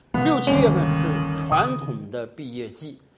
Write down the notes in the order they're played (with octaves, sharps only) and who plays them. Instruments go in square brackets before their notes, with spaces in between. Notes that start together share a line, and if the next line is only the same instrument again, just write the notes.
[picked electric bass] C3 E3 G#3 [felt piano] B3
[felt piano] G1 D#2 [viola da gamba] D#3 [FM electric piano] C#4
[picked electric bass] C#3 [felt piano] D#6